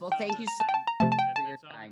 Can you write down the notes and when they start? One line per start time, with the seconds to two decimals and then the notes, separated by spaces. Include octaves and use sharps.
0.12 G5
0.30 A5
0.47 A#5
0.60 A5
0.69 G5
0.74 A5
0.87 A#5
1.00 C3 F3 A3 A5
1.12 A5
1.19 G5
1.36 A5